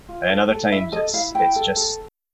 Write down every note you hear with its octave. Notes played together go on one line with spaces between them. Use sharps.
F4
A4
A4
E4 E5
A4 D#5
E4 F5
E4 G5
A4
A4